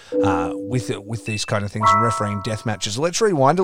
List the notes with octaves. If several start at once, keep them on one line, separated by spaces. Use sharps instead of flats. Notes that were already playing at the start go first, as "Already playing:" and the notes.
D4 B4
E7
E5 A#5 B5 C#6 E6 B6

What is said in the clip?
uh, with it, with these kind of things and refereeing death matches, let's rewind a